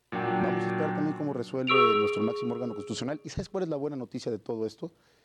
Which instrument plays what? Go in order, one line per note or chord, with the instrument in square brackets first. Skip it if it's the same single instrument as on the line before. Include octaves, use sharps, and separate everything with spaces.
[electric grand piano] A#2 F#3 D4 G5
[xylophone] G#4 C#6 E6 D7 F7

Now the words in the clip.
Vamos a esperar también cómo resuelve nuestro máximo órgano constitucional. ¿Y sabes cuál es la buena noticia de todo esto?